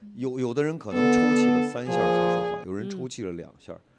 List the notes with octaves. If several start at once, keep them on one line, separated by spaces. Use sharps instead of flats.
D3 B3 A4
A#2 F3 G#4